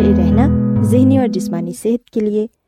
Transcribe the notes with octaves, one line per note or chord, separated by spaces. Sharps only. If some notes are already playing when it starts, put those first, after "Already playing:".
Already playing: E2 G#3 B3
B2
G#2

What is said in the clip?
رہنا ذہنی اور جسمانی صحت کے لیے